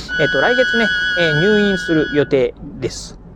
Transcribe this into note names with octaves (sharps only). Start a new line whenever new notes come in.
F#6 G#6